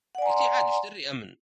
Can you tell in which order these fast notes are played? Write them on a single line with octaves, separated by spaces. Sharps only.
F#5 D5 G#5 A#5 C6